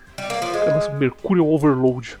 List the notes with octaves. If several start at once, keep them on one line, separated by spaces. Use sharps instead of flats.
G3
A#3
F3
G#3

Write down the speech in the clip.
O cara lança Mercúrio Overload.